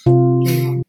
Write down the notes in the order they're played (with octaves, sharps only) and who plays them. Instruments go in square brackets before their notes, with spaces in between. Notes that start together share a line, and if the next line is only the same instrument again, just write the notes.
[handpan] C3 F4